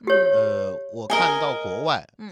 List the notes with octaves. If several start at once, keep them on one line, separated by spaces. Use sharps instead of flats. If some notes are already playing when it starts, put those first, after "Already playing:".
G4 C#5
A#4 D#5 G#5